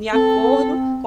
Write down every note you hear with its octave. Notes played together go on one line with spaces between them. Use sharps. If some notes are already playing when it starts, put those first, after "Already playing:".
C4 A4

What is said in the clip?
de acordo com